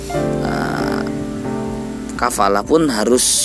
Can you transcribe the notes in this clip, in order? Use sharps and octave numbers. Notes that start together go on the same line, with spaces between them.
F5
D3 F3 A3 C4 D5
F5
C3 A3 D4
C3 A3 D4